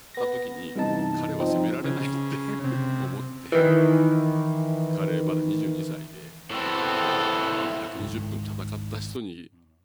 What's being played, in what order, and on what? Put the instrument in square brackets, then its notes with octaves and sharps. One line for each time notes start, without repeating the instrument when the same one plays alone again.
[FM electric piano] B3 A#6
G2 C3 E3 B3 D#4 A5
F3 C4 D#4
[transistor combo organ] C#3
C3
[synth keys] D#3 E3
[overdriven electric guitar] A2 C4 [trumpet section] B3 A4
[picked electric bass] G#1 C#2 G#2